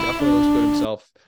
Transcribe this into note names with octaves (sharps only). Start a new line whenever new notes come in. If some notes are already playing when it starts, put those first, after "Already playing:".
Already playing: E4
D4